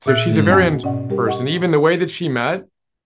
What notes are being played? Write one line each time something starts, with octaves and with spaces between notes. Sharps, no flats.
A#2 G#4 E5 E6 F#6 A6
B3 C#4 F#4 D#5 F#5 G#5
G#2 B2 C#4 D5 D#5 F#5
G3 G4 A#4
D#5 F#5 C#6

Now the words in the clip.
So she's mm. a very mm. intuitive person. Even the way that she met